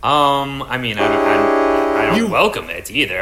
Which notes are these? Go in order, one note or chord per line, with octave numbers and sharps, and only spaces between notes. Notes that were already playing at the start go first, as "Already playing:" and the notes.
D4 E4 G4 G#4 C#5 D#5